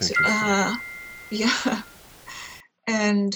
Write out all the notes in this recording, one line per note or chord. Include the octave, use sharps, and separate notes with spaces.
F6 B6 C7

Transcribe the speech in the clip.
oh, uh, yeah. And